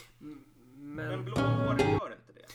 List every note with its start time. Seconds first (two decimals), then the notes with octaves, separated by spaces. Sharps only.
0.94 B2
1.36 B1 A#2 D#3 C#4
1.64 E2 A2
1.79 G#1 D#3 G4 G#4